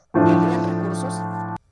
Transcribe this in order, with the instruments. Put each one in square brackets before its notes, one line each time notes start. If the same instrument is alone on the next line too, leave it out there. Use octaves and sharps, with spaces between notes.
[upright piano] A2 F3 A3 D4